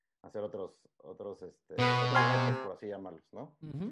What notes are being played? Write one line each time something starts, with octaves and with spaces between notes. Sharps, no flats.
B2 B3
C3 G#5 C6 F6